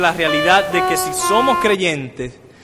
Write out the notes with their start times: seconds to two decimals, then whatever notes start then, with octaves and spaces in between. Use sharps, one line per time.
0.24 D5
0.72 F#4
1.19 F4